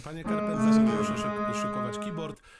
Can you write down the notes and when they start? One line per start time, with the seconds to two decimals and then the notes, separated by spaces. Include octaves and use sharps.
0.25 G#3
0.56 A3
0.87 G#3